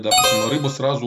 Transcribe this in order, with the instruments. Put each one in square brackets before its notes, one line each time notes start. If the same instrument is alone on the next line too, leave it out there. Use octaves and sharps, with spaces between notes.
[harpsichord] F#5
D#6
C5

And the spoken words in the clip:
допустим, рыба сразу